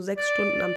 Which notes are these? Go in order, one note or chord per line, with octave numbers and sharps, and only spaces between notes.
D5